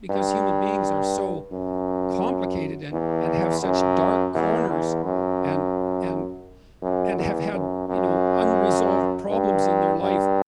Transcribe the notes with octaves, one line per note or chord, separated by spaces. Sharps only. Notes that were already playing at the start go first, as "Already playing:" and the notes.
G2
F#2
E2
F#2
E2
E2
F#2
F#2
E2
F#2
F#2
G2
G2